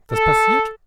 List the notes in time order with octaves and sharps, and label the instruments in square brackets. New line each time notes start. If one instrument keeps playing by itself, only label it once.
[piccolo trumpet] A4